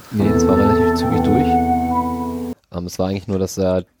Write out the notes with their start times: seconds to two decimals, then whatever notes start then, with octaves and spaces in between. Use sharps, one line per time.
0.20 E2 C3 E3 A3 A4
1.03 G5
1.08 E2 C3 E3 A3 F#5
1.91 B5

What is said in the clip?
Nee, das war relativ zügig durch. Ähm, es war eigentlich nur, dass er